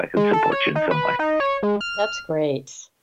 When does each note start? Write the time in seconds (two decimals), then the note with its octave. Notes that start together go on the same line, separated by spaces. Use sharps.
0.16 G#3
0.33 A4
0.52 C#5
0.75 D#4
0.91 B4
1.19 D#4
1.40 C#5
1.63 G#3
1.81 F6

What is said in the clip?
I can support you in some way. That's great.